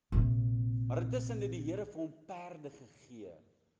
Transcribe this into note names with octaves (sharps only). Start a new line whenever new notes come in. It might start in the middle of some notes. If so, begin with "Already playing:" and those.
A#1 C3